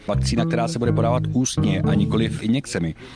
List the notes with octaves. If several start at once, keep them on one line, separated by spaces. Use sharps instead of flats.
C2
E3
G#1 D#3
G1 G2 D#3
E1 D#3 A3